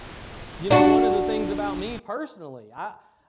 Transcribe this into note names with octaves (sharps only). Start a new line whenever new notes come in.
D4 F#4